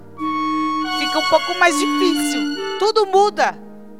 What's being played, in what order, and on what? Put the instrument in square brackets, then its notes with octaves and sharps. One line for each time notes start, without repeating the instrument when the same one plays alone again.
[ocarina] D#4 [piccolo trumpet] C#6
[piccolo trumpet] F#5 [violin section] C#6 F#6
[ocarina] C#5 [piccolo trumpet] F5
[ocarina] D4 [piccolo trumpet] C#6 [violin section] F#6
[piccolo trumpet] F5
[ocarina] G4 [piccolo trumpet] A4